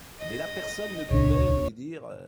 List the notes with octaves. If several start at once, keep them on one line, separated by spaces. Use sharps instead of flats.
D#5
D#1 C#2 D4 C#5